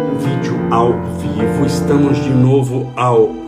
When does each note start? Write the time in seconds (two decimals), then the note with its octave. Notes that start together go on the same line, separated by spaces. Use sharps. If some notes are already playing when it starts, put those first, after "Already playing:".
Already playing: D#3 A#3 B4
0.08 C#3
0.25 F3
0.41 A#3
0.58 F2
0.74 F3
0.90 F1
1.06 F1
1.23 D3
1.39 F3 A#4
1.56 D3
1.72 F2
1.88 D3
2.05 D3